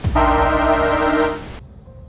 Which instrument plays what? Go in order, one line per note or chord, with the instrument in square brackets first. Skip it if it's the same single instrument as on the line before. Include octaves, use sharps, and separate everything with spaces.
[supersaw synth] D4 D#4 A#4 E5 G5 C6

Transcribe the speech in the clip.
tu.